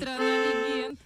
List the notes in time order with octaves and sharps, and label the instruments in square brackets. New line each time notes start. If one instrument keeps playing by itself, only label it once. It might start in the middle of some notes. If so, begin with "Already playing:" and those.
[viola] C4 A4